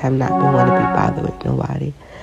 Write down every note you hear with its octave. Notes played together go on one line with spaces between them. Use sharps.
F#3 C#4 F#4 C#5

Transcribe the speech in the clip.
have not been wanting to be bothered with nobody.